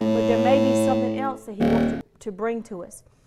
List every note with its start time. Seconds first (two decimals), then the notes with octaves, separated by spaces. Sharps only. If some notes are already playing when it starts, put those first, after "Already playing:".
0.01 A2
1.60 D#1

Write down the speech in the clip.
But there may be something else that He wants to, to bring to us.